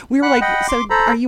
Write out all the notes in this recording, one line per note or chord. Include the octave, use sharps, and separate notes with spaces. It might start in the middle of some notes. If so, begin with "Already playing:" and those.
F#5 B5 F#6
D#5 F#5 G5 B5
C6 D6
A4 C5 A#5 B5